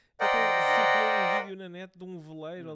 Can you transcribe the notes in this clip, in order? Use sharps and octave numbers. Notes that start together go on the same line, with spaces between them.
A#4 C5 D5 D#5 F#5 G5